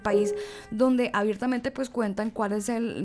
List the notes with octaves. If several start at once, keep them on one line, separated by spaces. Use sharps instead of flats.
G#4 C#5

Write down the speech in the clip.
país, donde abiertamente pues cuentan cuál es el